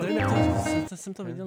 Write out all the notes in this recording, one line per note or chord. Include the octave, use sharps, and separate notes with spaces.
D#4
G2 C4
A#2 D#4
F2
G2
D#4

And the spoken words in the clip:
Nevím, jak to, jsem, to viděl?